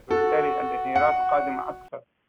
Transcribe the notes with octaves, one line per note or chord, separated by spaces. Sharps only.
F#4 A4
F#5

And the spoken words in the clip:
فبالتالي الانهيارات قادمة أكثر